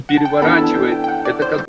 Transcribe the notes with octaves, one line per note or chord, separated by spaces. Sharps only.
F#5
A5
G5
E3 B3 D4 A4 B5
A5
G5
G5
G5
F#5
D5
C5